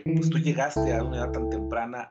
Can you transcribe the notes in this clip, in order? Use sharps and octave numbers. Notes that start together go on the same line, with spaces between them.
D#3 E3
C#2 E4 A4 G5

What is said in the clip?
pues tú llegaste a una edad tan temprana